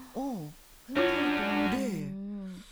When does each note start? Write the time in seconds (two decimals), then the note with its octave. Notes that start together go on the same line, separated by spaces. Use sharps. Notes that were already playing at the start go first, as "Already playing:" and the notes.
0.97 F#2 C#4 D4 F4 C#5